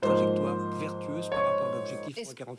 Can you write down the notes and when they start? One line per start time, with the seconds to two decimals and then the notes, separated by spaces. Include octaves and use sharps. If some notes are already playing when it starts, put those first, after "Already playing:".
0.02 G#2 F3 A#3 C5
1.32 C#5